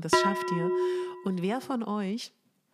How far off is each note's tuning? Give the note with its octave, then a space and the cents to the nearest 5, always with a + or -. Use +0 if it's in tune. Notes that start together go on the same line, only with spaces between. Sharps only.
F#4 -35 B5 +0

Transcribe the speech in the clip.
Das schafft ihr. Und wer von euch